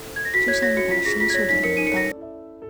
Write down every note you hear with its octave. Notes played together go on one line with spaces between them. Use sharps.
G#6
A#6
F#4 B6
C#5 G#6
C#5 A#6
F#4 C#7
F4 B6
G#4 A#6
F4 B6
G#6
C#5 A#6
D#4 B6
A#4 C#7
D#4 D#7
C#7
C#5 A#6